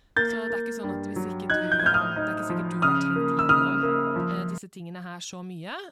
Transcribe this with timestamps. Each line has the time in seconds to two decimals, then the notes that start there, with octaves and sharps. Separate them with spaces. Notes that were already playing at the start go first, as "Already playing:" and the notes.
0.16 A#3 G6 A6
0.50 A#3
0.83 G2
1.16 F#3
1.50 D#4 F#6 G#6
1.72 G6
1.80 G#6
1.83 A2 F6 G6
1.94 D#6 F6
2.16 D#4
2.50 F3
2.82 C#3 D#6 F6
3.16 A#3
3.39 E6
3.49 C#3 D#6 F6
3.83 A#3
4.16 F3